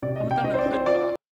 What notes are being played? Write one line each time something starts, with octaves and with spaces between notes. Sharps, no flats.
C3 D5
D#5
C3
G5
C4 D#5
C5
D5
C4
C5
F4 D5